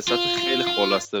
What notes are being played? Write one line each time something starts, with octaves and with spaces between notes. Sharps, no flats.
F4
F4
F4